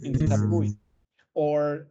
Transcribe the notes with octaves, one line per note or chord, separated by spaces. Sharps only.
C3
D#3
G#2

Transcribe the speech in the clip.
in In SAP ECC. GUI. Or